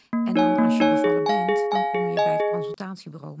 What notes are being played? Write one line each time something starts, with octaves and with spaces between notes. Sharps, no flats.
A#3
D#4 C#5 G#5
A#3
D#4 C#5 G#5
G#4
F5 G#5
G#4
F5 G#5
G#4
D#5 G#5
G#4